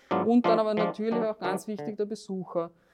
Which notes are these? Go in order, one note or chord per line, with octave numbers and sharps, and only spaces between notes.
G#2 F#3 B3 D4 F4
F3 G#3 D4 F4
F3 G#3 D4 F4
D#3 F#3 D4
D#3 F#3 D4
D3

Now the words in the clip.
und dann aber natürlich auch ganz wichtig der Besucher.